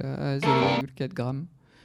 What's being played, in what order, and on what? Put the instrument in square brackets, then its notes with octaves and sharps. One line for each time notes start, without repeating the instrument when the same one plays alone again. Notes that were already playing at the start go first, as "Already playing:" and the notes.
[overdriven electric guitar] A3 A#3 [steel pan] A4 A#4
[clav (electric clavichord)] G2 [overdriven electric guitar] A#3 G5